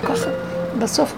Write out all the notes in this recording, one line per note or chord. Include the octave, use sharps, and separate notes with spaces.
F3 A#4
C5